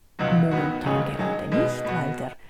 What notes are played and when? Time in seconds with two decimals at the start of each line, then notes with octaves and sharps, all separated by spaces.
0.19 C#2 B2 F#3 D#4 F#4
0.51 D#3 F#3 B3 F#4
0.84 C#2 C#3 G#3 C#4 G#4
1.18 D#3 F#3 D#4 G#4
1.52 B2 G#3 D#4
1.85 B2 B3 F#4